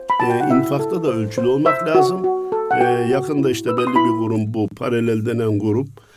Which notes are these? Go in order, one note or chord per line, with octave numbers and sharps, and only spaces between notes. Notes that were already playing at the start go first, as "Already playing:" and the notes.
Already playing: C5
B5
F#4 A5
G5
F#5
E4 E5
A4
C5
C5
C5 E5
F#4
F#4
A4
F#5
F#4 G5
F#4
E4
B4 E6
D#6
C6
E4 B5